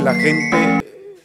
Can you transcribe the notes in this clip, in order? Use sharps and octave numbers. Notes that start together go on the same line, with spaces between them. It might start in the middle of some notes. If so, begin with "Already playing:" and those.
Already playing: D#3 F#3 A#3
C7
B6
C7
C#7
F3 A3 C#4 C#7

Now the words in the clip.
la gente